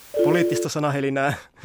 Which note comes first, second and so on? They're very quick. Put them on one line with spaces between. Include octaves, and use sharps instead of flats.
D5 A4 F4